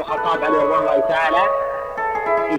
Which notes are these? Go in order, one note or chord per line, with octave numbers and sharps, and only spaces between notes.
A4
B4
A4
B4
C#5
C#5
D#5
E5
D#5
C#5
D#5
A4
G#4
E4
E4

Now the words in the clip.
الخطاب عليه رضوان الله تعالى في